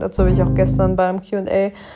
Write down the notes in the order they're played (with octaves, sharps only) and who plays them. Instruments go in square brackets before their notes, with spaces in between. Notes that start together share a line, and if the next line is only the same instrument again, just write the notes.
[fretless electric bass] G#1 C3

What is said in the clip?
Dazu habe ich auch gestern beim QA